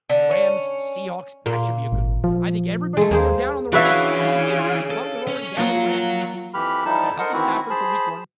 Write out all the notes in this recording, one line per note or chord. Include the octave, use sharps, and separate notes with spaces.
D3
C#4
A#2 A#3 C6
G#1
F3
G#3 A3
D#2 A#3 G#4 C5
C#3 E3 D4 F#4 B4 E5 F5
A4
C#4
F3 F#3 A#3 F4 C#5
F2 E3 G4 B5 F6
F3 G3 D#4 E4 A4 A5
A4 A#4 C5 D#5 F#5
D#3 E3 C4 E4 F#4
G#4 C5 A5 B5